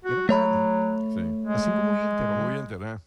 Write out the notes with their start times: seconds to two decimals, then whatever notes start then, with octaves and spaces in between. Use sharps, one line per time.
0.05 F#4
0.29 F#3 A3 C#5 B5
1.46 G#3